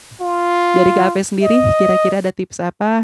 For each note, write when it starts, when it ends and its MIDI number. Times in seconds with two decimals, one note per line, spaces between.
0.21 1.15 65
1.43 2.11 75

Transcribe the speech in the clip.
Dari Kak Ape sendiri kira-kira ada tips apa?